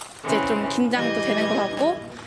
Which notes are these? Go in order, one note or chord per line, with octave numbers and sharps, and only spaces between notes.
C#3 E3 C4 C#4
E3 G3 D#5 G#6